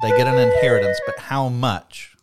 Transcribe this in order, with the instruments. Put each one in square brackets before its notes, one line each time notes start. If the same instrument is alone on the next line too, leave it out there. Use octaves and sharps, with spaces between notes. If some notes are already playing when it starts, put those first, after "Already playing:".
Already playing: [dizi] A5
[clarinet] B4
B4
[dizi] E5
D#5
D#5
C#5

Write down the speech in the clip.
They get an inheritance, but how much?